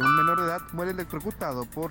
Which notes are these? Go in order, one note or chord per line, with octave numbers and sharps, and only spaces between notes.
D6 E6 F#6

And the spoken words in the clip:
un menor de edad muere electrocutado por